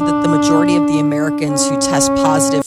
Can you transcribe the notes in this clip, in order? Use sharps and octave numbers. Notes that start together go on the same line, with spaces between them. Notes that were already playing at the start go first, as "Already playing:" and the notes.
Already playing: D4
C#4